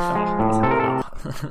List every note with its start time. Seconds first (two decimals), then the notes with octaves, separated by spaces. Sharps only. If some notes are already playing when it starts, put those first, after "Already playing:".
Already playing: F3
0.15 G#3
0.39 A2
0.63 C3 A4
0.71 A#4
0.80 A4